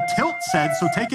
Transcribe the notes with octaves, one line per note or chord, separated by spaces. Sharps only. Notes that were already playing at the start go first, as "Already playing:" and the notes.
Already playing: F5
F#5
E5
F5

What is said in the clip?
tilt said, so take